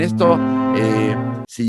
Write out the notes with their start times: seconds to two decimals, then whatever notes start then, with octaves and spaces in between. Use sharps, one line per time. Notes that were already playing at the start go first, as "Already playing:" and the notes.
Already playing: A2
0.22 C3 C4
0.74 A#2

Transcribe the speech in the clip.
esto, eh, si